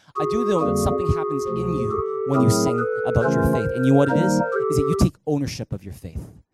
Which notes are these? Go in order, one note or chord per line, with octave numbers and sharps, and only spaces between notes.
F#4 G#4
F2 D3 G3 A#3 F#4 G#4
D2 C3 F3
G4 A4
A2 F#3 A3 C4 E4 G#4 A#4
A4 B4
C#3 E3 A3 C#4 F4 A#4 C5
D#3 G3 A#3 D#4 A#4 C5
G4 A4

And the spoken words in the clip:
I do know that something happens in you when you sing about your faith. And you know what it is? Is that you take ownership of your faith